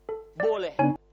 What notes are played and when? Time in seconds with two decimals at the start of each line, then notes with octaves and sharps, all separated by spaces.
0.09 A4
0.40 D5
0.79 C#3 B3 D4 D#4 C#5 G#5